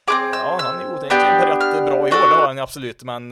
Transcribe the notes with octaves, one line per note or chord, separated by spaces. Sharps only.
C4 F4 G#4 D6
E6
E6
B3 D4 G4
F6
D4 F#4 A4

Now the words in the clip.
ja, han har ju onekligen börjat bra i år, det har han ju absolut, men